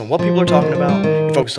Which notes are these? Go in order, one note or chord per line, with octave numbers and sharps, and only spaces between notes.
F3
F3
D#3
F3
G3
D#3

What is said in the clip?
on what people are talking about. You're focused